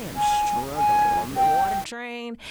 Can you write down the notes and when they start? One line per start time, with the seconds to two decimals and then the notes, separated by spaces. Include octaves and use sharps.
0.16 G#5
0.76 G#5
1.37 G5